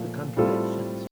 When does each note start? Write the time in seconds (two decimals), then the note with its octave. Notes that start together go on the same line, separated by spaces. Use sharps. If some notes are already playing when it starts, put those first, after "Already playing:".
Already playing: A#2 F3 A3
0.37 A2 G3 C4 F4 A4